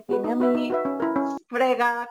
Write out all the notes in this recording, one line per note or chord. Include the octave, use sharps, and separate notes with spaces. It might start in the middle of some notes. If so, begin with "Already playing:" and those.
B3 F#4 B4
D#4
F#4 B4 E5
D#4
F#4 B4 E5
C#4
E4 A#4
C#4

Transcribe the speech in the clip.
tiene a mí fregada,